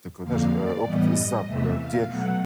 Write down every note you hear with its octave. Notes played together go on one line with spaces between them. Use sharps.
F2 D3 F3 A#3 F5
D5
A2 E3 G3 B3 D#5
E2 C3 E3 A3 E5
F5
B2 F#3 A3 F#5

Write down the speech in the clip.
Такой, знаешь, опыт из Запада, где